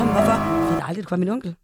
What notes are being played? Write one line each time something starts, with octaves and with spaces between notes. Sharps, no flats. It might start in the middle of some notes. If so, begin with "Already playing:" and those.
Already playing: G#1 G#2
G#1 E5
E3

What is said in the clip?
men hvorfor? Jeg ved da aldrig, det var min onkel.